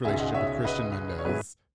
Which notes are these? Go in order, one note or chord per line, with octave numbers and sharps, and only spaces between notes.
C#2 B2 G#3 D#4 E5 G#5
D#5 F#5
C#5 E5
B4 D#5
C#5
B2 F#3 B3 E4 G#4 B4